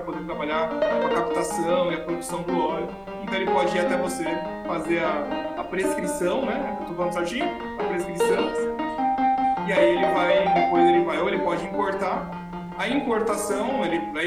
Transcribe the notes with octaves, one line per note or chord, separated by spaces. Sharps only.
F3
A#3
A#3
D4
D#5
A#3 D5
C5
D#4 A#4
D#4
G#3
C4
D#4
C4
F3
C4
G3
G3
G3
A#3
G#3 G#4
G#3
C4
C4
D#4
G#3
D#4
G#3
G#3 F4
C4
D#4
D#4
F4
D#4
D4 D#4
D4
D4
G3
G#3
D#4
G#3
D#4
A#3 F4
A#3
G3 G#4
G3
A#3 A#4
G#4
D#4 A#4
A#3
D#4
C4
C4
C4
F3
D#4 D5
C4
D#5
D#4
D5
F3
G5
C4 F5
C4
G3
G3
D4
G3
D4
G3
F3
F3
F3
F3
C4 G#5
G#3
D#4
C4
G#3
G#3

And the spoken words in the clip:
poder trabalhar com a captação e a produção do óleo. Então ele pode ir até você fazer a, a prescrição, né? Estou falando certinho? A prescrição. Isso. E aí ele vai, depois ele vai, ou ele pode importar. A importação, ele, aí